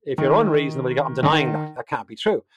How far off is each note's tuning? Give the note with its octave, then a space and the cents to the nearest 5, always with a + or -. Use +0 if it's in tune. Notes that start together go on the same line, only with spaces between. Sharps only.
D#3 +10
D#3 -25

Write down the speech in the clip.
If you're unreasonable, you go, I'm denying that. That can't be true.